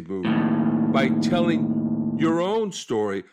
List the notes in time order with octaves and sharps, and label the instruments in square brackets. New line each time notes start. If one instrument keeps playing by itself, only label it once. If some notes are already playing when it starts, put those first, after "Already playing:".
[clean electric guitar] D#2 A2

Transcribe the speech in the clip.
movement by telling your own story